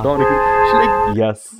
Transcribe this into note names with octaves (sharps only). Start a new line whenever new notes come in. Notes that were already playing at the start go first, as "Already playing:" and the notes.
G#4 C5 A5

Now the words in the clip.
Doamne, cât... Și like, yes.